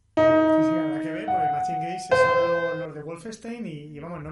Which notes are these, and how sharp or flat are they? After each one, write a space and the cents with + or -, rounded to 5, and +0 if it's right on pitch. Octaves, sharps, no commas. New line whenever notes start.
D#4 +20
F#5 -5
C5 -30